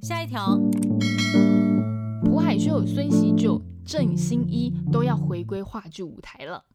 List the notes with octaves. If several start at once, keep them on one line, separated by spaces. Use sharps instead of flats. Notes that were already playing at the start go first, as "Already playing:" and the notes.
A2
G3 A#3 D4
A2
G3 A#3 D4
A2
F3 A3 D4
A2
F3 A3 D4
F2
D3 F3
F2
D3 F3
A2